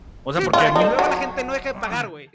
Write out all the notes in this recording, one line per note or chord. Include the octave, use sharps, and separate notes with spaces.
F4
D#4
F#3